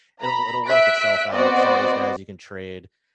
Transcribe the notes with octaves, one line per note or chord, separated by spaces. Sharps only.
A#5 B5
E5 F#6 B6 D7
B3 C4 F#4 C5 D5 D#5